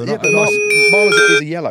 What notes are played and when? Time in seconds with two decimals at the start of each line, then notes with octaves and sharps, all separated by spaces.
0.24 G#4 A#4 D#7
0.70 D7
1.12 F6
1.17 G6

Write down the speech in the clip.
and Yeah, I- but I Mar- s- Marler's is a yellow.